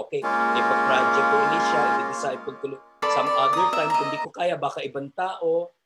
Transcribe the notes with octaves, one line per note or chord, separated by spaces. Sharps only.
G#3 A#3 C#4 F4
A4 D5 B5 C6
D5
A#5 D#6
E5
D#5 A#5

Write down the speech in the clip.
Okay, ipa-project ko ulit siya, i-disciple ko ulit. Some other time, kung di ko kaya, baka ibang tao.